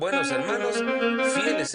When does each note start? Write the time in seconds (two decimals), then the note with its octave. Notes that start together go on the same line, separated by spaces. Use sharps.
0.12 C#4
0.29 C4
0.47 G#3
0.60 G#3
0.74 A#3
0.87 C4
1.01 A#3
1.18 C4
1.35 C#4
1.46 D#4